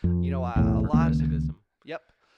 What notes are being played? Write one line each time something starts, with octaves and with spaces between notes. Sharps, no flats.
F2
B1 E2 A2
C#2 D#3 A#3